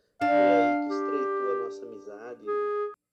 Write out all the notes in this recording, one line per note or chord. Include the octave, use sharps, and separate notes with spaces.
D4 F5
G4
G#4